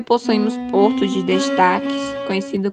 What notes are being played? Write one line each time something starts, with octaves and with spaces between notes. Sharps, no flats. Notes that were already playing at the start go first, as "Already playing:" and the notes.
B3
C4
C#4
C#4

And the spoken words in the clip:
possuímos portos de destaques, conhecidos